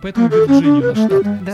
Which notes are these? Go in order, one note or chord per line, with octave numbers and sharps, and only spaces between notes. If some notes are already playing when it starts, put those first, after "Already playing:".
A#3
A4
C#4
D4
B4
A3
G4
G#3